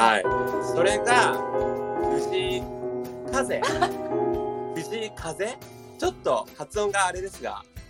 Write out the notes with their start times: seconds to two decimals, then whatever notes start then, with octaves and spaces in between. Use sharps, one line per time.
0.24 B2 G4 B4
0.53 D#4 G4
0.67 B2
0.81 G#4 C5
1.10 B2 G4 B4
1.53 B2 G#4 C5
1.96 B2 F4 G#4
2.39 B2
2.82 B2
3.25 B2
3.68 B2 D#4 G4
4.10 B2 F4 G#4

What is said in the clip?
はい。それが、藤井風。藤井風？ちょっと発音があれですが、